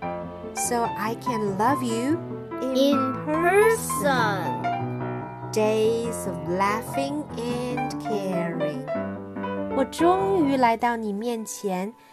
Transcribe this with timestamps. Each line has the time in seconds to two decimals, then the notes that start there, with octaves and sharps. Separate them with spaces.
0.02 F2 G5
0.23 F2
0.43 A3
0.57 G5
0.64 F2
0.85 E1 A5
1.06 C3
1.26 D2 B5
1.47 E1
1.68 B2 C6
1.89 E4
2.10 B2
2.30 A3
2.51 E4
2.72 B3
2.92 A2 E6
3.13 E3
3.34 E2 C6
3.55 E2
3.62 B5
3.76 E2
3.90 C6
3.96 D3
4.17 B1 B5
4.38 B3
4.45 A5
4.59 B1 F5
4.73 G5
4.79 B2
5.00 B1
5.21 B1
5.42 B1
5.63 C4
5.83 F2
6.04 F2
6.25 C3
6.45 F2
6.66 C3 B4
6.87 F1
6.94 F5
7.08 F1
7.29 E2
7.49 D2
7.70 D3
7.77 G5
7.91 D3
8.05 F5
8.12 G3
8.32 F3 E5
8.53 C4
8.60 D5
8.74 C4
8.88 E5
8.95 G2
9.16 G2
9.36 G2
9.43 B4
9.57 D4
9.71 A4
9.78 D4
9.98 F2 B4
10.19 F1
10.40 F1